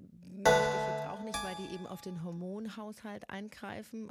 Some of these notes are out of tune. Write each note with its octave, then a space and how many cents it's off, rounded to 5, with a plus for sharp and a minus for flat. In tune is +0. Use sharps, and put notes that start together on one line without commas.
D3 +0 A3 -20 B4 +5
G#5 +15 D6 +0